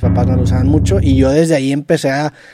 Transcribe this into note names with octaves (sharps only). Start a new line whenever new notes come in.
D#1 G#2 F3 C#4